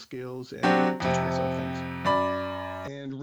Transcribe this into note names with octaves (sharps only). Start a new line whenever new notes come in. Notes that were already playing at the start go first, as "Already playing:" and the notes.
F#3 C4 D4 F#4 G4
F2 C3
F#2 D5 B5